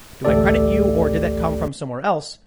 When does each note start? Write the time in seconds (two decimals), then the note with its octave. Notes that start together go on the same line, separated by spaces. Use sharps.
0.25 A1 D2 A3 G4 A4 D5